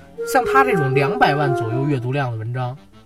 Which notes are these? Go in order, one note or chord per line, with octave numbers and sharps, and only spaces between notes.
A#4
G#4
G4
G#4
G4
F4
E4